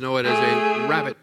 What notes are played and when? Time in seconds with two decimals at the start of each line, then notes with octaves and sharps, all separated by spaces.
0.24 A3 G#4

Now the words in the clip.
know it as a rabbit